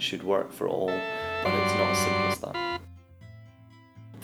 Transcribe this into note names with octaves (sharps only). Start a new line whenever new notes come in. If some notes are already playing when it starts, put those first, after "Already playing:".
A4 E5
G2 F#3 D5 C6
F4 B5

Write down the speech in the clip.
should work for all, but it's not as simple as that. I